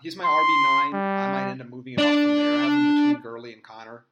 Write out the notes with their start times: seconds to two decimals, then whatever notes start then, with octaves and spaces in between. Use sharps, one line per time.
0.24 C6
0.93 G3
1.98 D4 D5